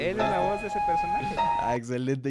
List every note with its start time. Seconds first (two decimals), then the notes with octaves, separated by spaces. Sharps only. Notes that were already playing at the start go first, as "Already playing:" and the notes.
0.19 D#5 E5 G#5 A5
1.37 E5 A#5